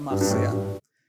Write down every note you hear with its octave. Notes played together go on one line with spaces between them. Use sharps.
G2
G2
A2
G2